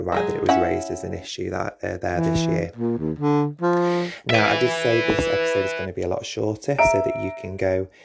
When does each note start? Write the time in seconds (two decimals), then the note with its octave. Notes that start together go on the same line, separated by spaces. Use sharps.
0.12 F#3 G#3 G#4
0.49 C#4 E4 F#5
2.13 E3
2.76 A#2
2.98 D#2
3.18 D3
3.61 F3
4.30 B4 E5
6.79 E5 A#5 D7